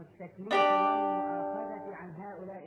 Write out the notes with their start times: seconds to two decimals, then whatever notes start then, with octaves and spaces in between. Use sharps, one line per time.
0.51 D4 G4 D5